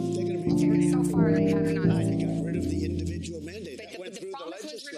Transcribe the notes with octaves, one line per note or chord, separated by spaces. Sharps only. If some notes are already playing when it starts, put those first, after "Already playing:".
Already playing: A2 E3 G3 C4 F4
D2 D3 F3
A1 G2 E3 G3 A#3
A1 A2 E3 G3
F1 F2 E3 G3 D4